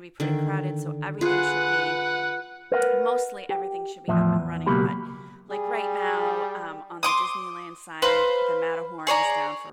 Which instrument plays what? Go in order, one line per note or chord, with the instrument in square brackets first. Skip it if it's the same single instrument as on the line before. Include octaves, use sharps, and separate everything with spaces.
[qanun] D3 D#3
[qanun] F4 G#4 [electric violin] B4 F#5
[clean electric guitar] A#4 B4 F5 F#5
G4
E2 A2 F3 E5
E2
C#2 B2 F#3 A#3 G4 B5
[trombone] G3 [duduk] G#4
[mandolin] C6 D6 D#6
B4 C5 F5 A#5
G#4 C#5 D5 A#5